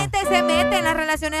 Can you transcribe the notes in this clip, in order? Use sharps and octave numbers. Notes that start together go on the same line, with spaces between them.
B3 D5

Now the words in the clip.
gente se mete en las relaciones